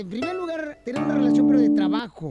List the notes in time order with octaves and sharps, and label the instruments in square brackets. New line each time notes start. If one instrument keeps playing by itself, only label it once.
[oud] E5
D2